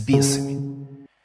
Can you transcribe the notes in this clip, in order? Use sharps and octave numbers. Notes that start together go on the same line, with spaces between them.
C#3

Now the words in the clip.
бесами.